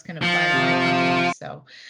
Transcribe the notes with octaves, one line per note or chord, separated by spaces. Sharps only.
F3
C3